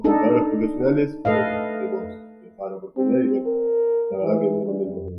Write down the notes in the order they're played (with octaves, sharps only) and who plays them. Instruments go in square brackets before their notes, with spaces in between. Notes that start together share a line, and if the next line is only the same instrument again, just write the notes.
[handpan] D4 D#4 A4
A3 A4 B4 D#5 F5
[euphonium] C4
A#4
E3
G3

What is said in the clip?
compradores profesionales, y bueno, dimos la oportunidad y bueno, la verdad que muy contento con